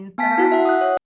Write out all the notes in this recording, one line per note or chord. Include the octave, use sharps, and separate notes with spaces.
B3 G#5 A5 B6
E4 F#4
E5 F#5
D#6 F#6
C#5